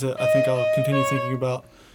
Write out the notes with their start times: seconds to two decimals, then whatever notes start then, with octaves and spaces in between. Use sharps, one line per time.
0.18 D#5
0.56 D#5
0.92 C#5